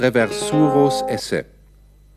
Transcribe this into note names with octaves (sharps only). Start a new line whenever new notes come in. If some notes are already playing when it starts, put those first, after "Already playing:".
G#4
G#3
G#3
C4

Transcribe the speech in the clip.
reversuros esse.